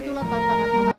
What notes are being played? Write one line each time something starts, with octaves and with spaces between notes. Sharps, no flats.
A2 F3 A3 A#4
G3 A#3